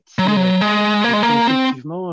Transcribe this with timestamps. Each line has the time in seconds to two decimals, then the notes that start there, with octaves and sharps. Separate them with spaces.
0.19 F#3
0.28 G#3
0.36 F#3
0.61 G#3
1.04 A#3
1.13 G#3
1.23 A#3
1.47 C4